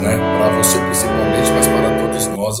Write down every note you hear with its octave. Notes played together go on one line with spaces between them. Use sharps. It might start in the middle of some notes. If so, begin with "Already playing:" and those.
Already playing: F#2 D3
E4
F#4
D2 C#3 E3 G4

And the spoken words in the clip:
né? Para você principalmente, mas para todos nós,